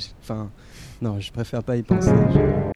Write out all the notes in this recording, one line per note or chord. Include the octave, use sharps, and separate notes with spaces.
F#3
A#2 C#3 F3 G#3
C#2 D3 G3 G#3
G2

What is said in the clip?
Enfin non, je préfère pas y penser. Je...